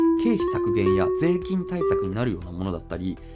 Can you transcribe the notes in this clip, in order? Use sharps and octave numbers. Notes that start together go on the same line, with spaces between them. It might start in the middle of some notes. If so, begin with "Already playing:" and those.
Already playing: E4
F4
F#4
F4
F#4
G4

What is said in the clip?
経費削減や税金対策になるようなものだったり